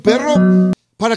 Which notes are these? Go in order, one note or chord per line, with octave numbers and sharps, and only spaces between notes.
B3 D#5
F#3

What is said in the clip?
perro para